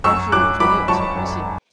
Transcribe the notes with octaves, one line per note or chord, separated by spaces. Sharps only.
F#2 C#6 E6
F#3 D6 F#6
F#3 B5 D6
F#3 A5 C#6
F#2